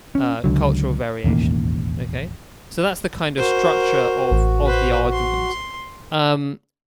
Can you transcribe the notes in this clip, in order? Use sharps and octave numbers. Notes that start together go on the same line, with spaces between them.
C#4
C#2 D3 F#3
E1 A1 D#2 A#3
F#4 A#4 C5
A1
B4 C5
C6